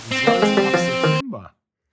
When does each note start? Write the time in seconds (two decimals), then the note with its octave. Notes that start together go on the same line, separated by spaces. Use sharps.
0.12 C4
0.27 A#3
0.42 G#3
0.57 G3
0.74 F3
1.04 D#3